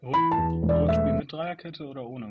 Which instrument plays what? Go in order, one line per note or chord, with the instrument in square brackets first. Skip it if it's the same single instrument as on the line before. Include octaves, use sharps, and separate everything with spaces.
[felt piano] E3 B5
A5
E2
E1
D5
A3 E5